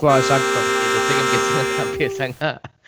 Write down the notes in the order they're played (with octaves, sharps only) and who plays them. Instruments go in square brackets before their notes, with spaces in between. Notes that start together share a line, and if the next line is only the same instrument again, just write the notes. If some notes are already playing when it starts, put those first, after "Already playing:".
[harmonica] A#3 C4 [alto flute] G4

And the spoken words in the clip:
Exacto. Y entonces que empiezan, empiezan, a,